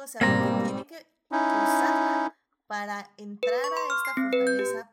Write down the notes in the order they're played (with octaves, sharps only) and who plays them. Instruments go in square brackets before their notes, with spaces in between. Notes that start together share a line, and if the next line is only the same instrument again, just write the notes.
[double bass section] G#2 B2 G3 [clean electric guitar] A#3 A#5 [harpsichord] C4
[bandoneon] C#4 D#4 E4
[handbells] B4
C#6
C6
F6
C7
C4
B4
G6
G4